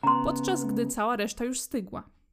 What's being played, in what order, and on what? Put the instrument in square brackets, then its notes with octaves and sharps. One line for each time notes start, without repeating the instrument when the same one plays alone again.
[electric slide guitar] C#3 B3 [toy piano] A#5 C6